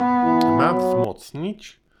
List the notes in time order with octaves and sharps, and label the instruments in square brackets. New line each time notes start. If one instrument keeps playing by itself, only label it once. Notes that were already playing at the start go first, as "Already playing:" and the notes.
Already playing: [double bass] B3
[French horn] E3
F#3